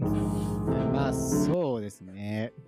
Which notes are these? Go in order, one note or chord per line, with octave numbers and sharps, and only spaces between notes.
A#1 G#2 D#3 G#3
C#2 C3 E3 A3
D3 F#3 A3